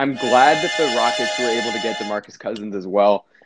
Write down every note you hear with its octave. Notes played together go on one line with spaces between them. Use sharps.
D#5 F5 G#5 F#6 A6 C7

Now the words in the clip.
I'm glad that the Rockets were able to get DeMarcus Cousins as well.